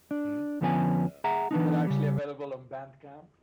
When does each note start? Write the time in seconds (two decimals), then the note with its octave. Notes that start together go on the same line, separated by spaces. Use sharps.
0.11 D4
0.61 F2 D3 F3 B3 C#4 G#5
1.24 G#4 E5 F#5 A#5
1.51 E3 B3 D4 D#4
1.87 C#3 G3